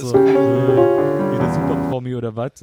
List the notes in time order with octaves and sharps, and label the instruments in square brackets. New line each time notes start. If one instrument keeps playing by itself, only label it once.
[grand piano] C#3 [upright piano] G4
[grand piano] C#4
C#3
[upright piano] G4
[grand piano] C#4 [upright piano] F4
[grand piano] D3
G3
E2
C#3